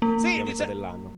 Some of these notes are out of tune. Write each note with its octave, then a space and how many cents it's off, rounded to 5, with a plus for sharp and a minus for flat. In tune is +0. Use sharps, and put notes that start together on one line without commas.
A#3 -30